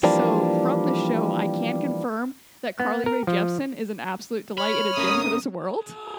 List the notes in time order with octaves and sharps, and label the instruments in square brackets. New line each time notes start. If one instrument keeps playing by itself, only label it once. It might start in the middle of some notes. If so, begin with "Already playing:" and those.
[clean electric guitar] E3 F3 G3 A#3 D4
[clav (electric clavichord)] B3
A#4
F3
[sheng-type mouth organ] C#5 F6 [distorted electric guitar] B5
[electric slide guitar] A3 C#4 A#4 [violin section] D#6